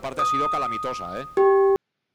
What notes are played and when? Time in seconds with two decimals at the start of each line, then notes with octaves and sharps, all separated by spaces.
0.19 D#6
1.37 G4